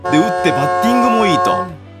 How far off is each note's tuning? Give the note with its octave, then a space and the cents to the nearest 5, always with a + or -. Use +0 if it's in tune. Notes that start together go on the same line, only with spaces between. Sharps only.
F#4 -40 A4 +0 C#5 -40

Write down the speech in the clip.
で打ってバッティングもいいと、うん。